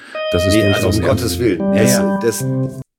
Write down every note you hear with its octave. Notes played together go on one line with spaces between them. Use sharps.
D#5
F2
G3
C3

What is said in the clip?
das ist Nee, durchaus also um. Gottes Willen. Ja, das, ja. Das,